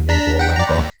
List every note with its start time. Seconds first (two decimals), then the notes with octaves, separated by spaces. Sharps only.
0.09 D4 A#5 B6
0.39 F#5 G5
0.56 D5 A#5
0.69 D#2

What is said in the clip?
niin kuin ollenkaan,